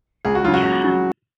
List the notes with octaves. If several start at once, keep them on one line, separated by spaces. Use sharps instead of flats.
C#2 G#4
F#4
C#3 F#3 F4
F#4
C#2
C#3 F#3